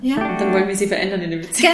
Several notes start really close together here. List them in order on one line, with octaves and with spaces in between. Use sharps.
A3 G4 D4 F#4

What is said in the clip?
Ja. Und dann wollen wir sie verändern in der Beziehung.